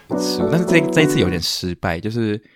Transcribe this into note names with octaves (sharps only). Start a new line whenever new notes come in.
F#3 B3 D4 F#4 D5
A3 F#4 A4 D5
F#3 B3 E4
D3 B3 F#4